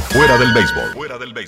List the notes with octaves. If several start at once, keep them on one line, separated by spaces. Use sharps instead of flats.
G#6
A#5
G6
F#6